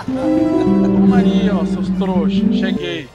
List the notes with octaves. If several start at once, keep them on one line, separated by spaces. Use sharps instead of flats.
C4
D#4
E4
F#4
G3
G3
F#3
E3
F#3
F#3
G3
A3
B3